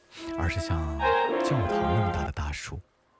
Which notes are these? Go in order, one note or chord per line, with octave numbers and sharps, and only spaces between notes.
E4
A#4 C5 C#5 G5 G#5 A#5
D3 C4 E4 F4 C#5
F3 G#3 F5 G5